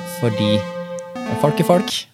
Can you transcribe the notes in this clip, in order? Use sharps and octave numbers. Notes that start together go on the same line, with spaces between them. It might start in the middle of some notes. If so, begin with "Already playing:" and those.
Already playing: F3
C5
B3
A3 A4
B3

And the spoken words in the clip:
Fordi folk er folk,